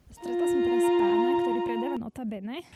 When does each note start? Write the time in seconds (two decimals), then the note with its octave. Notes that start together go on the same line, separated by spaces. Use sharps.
0.24 F4 A#5